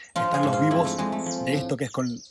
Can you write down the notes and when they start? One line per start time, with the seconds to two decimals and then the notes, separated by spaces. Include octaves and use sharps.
0.16 F3 F4
0.34 G#4
0.43 G#2
0.53 F4
0.71 F2 E4
0.85 A3
0.98 F2 G#3
1.12 A3
1.26 F3
1.53 A2